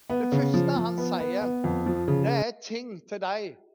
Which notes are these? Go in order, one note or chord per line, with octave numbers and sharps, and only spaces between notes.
B3
C#3
F3
F3
B3
B3
B3
F2
F3
C#3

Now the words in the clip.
Det første han sier, det er ting til deg